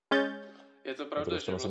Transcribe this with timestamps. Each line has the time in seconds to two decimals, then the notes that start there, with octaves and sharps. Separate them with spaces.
0.11 G#3 C#4 G6 A6